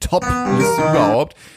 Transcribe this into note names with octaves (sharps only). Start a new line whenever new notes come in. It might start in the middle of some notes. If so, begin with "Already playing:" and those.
B3
G2
A#4
D#3
D3